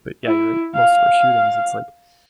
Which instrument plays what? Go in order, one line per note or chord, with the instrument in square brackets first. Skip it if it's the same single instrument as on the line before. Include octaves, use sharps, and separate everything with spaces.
[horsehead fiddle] E4
F5